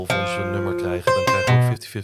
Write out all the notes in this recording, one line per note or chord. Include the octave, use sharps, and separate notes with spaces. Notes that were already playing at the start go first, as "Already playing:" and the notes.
F3
C5
C5
B2